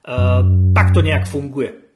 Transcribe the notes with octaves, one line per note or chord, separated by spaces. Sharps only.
F#2